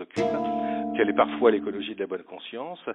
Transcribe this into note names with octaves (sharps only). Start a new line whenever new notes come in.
D2 A#3 E4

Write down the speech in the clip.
occupent, qu'elle est parfois l'écologie de la bonne conscience.